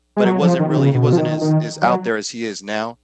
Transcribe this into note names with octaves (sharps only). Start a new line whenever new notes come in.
G#3
F#3
F3
D#3
D#3
C#3
B2
F3
D#3
D#3
F#3